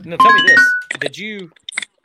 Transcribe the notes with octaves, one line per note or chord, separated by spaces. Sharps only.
C6
G#6
F#7
A#6
F#6